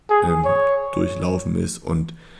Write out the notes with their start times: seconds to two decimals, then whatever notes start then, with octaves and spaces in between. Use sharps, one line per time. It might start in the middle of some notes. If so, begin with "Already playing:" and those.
0.10 G#4
0.45 C#5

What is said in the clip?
ähm, durchlaufen ist und